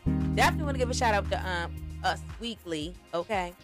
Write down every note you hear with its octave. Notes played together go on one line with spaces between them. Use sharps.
D#2 D#3 G3 C4